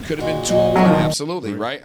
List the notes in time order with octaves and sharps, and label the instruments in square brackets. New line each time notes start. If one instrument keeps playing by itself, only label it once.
[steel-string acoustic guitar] A#2 G#3 D#4 F#4
A#2 G#3 D#4 F#4
[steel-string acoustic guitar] A#2 G#3 D#4 F#4 [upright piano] F#3
[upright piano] F3
D#3